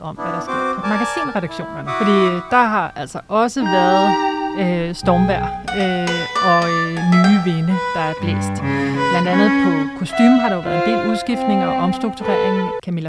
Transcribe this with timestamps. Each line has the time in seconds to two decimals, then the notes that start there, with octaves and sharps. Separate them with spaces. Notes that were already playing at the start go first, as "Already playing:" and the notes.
0.17 B3 D4 E4
0.47 C4 F#4 C5 D6
0.83 A#4 D5 G#5 A5 D6
1.48 E4
1.87 E4 F#4 E5 F#5 D6 D#6
2.50 G5
3.62 D#4 G4 A#5 G6
5.03 B1 G#4 G5
5.68 F#5
5.80 F#5
6.07 B4
6.35 D5
6.62 D5
6.97 G#5
7.12 E5
7.24 G5
7.72 B4
8.21 G2
8.61 C#3
8.97 B4
9.28 C#4
10.11 E5 F#5
10.64 F4 C5
11.31 C4
12.21 A4 B4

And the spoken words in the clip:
om, hvad der sker på magasinredaktionerne. Fordi øh, der har altså også været øh, stormvær øh, og øh, nye vinde, der er blæst. Blandt andet på kostume har der jo været en del udskiftning og omstrukturering. Camilla